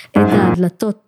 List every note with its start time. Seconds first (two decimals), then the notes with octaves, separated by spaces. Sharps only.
0.16 G#2
0.24 F#2
0.32 A#2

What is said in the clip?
את הדלתות